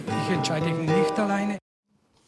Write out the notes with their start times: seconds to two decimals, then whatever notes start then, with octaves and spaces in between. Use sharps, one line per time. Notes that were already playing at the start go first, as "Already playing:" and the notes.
0.07 A2 D#4 G4 B4
0.35 C3
0.61 E3
0.88 D#3 D#4 G4 B4